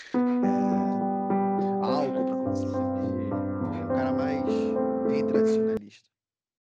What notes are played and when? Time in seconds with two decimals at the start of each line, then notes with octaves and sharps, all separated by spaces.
0.14 B3
0.43 G3
0.71 G3
1.01 G3
1.30 G3
1.59 G3
1.88 C4
2.16 C4
2.45 G2
2.74 C4
3.03 G2
3.31 G2
3.61 E2
3.90 C4
4.18 C4
4.47 A3
4.76 C4
5.05 A3
5.34 A3